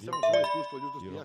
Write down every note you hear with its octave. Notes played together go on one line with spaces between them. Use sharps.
C6
E5
D5
B5